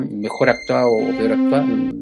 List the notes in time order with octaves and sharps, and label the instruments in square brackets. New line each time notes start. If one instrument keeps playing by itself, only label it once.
[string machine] C7
C4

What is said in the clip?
mejor actuado o peor actuado.